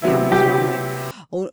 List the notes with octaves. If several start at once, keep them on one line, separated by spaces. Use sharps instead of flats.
C3 F#3 B3 E4
G4